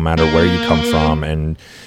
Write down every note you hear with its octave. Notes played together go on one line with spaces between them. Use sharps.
A#3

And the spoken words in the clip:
matter where you come from and